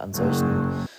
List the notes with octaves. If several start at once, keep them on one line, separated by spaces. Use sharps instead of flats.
F#1 F#2